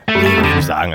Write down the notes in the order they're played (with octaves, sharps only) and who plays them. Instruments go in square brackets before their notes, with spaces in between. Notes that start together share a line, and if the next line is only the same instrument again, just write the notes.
[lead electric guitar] A3
[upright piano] G3
[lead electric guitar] A3
[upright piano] F2
[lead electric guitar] D3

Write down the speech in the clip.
Nee, würde ich nicht sagen.